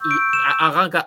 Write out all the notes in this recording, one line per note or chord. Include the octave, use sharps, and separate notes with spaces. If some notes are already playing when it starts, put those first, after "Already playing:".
Already playing: C#6 E6 G6
D7
E7